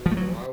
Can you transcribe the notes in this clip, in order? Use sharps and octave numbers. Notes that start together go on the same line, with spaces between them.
F3
A3
F#3